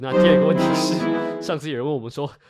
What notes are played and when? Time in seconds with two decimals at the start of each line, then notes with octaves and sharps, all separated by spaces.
0.11 F#3 B3 D#4 G4 C5
0.55 D#3 G#3 C4 E4
0.99 E3 G#3 B3 E4